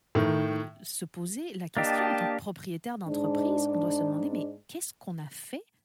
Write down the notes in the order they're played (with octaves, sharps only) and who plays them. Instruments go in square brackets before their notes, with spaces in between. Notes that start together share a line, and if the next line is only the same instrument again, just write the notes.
[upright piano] A2 D#3
[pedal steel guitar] A#3 D4 G4 [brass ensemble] D#5 G5 A5
[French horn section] G#2 D4